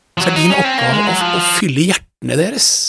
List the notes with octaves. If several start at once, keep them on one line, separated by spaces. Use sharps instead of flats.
F3
F#3
D#4
C#4
C4
A#3
G#3
F#3
F3